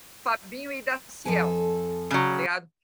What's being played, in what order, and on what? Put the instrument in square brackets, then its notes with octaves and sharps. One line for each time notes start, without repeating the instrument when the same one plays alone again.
[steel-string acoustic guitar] F2 A4 G#5
[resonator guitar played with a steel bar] C#3 F#3